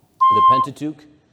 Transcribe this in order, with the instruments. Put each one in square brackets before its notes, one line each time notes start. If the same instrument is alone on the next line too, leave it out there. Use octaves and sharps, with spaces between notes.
[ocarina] C6